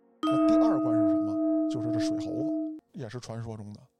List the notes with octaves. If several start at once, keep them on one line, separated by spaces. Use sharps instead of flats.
D#4 E5